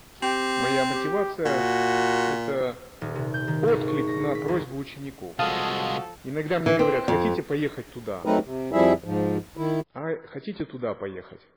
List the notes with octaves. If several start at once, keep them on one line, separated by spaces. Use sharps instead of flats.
C4 G4
G4
A#2 F#4
D#1
C3
G6
D#3
G#1
C#6
A#6
B6
D#2
C2 F3 G#3 F#4 A4 F5 A5 D#6
E3
C4
F2
F#3 A3 C4 D#4 A#4 B4
C3
F2 F3 G3 E4 G#4 E5
G#2 F3
D#3 E4